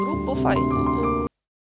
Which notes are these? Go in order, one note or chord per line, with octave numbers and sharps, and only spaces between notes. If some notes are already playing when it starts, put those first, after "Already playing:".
Already playing: G3 C6
D2
C3
D2 C6
D6
D2
C6
A#3
D6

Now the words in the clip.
rób, bo fajnie, nie?